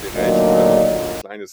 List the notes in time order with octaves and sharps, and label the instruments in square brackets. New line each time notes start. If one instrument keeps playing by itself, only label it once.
[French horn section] D2 A#2 D#3 F#3 D4 D#5